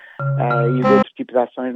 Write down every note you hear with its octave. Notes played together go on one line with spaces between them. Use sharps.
C#3
C#3
G#3 C4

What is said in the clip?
uh, e de outro tipo de ações.